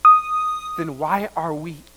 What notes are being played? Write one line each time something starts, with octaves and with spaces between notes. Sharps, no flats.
D#6